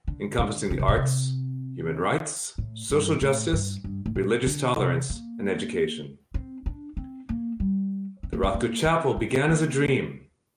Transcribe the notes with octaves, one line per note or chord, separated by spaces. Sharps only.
D3
D3
D3
C3
A#2
C3
A2
G2
A2
G2
G2
A2
A#2
D3
C3
A#3
C4
D4
C4
A#3
G3
C4
A#3
C4
A#3
C4
C4
A#3